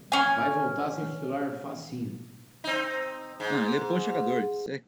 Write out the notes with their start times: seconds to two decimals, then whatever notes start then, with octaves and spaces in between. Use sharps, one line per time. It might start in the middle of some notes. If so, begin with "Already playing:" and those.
0.12 C#4 G#5
2.64 C4 D#4
3.40 G#2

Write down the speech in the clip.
Vai voltar a ser titular facinho. Ah, ele é bom jogador, você